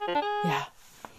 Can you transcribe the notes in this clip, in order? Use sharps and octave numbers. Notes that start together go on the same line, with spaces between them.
G#4
F3
D4
G#4